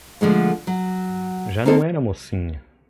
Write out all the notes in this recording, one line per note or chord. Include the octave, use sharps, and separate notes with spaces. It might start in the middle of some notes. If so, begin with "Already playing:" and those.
D3 F3 G#3 A3
F#3
A#3 C4 D#4 A4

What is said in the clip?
Já não era mocinha,